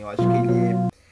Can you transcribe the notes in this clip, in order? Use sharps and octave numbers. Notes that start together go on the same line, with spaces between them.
B2 F#3 F4
B2 F#3